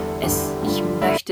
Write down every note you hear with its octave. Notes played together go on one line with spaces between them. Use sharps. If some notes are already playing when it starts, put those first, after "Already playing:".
Already playing: E2 D3 G3 A4
E2 D3 G3 G4
G2 D3 G3 F4
D3 G3 E4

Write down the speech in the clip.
es, ich möchte